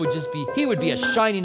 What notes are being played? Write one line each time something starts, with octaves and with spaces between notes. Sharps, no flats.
B4
C5
B3
G6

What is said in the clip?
would just be, he would be a shining